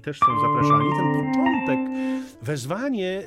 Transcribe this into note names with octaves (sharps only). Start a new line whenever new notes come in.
D6
D3 C6
D3
D6
C6
C4 A#5
C4
A#5
C4 A5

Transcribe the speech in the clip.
też są zapraszani. Ten początek, wezwanie,